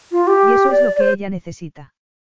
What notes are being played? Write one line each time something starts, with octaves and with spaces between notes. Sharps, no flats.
F4
G4
D5
D5
C5